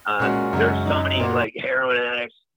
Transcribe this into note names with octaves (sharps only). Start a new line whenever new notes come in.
A#2 G#3 C#4 F#4
F#2 C#3 G#3 C#4 F#4
F#2 F#3 D#4
A#2 A#3 F#4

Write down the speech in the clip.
Uh, there's so many, like, heroin addicts,